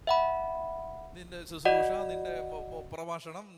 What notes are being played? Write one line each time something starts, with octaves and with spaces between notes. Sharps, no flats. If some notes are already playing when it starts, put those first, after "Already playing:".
E5 F#5 B5
F#4 D5 D#5 F#5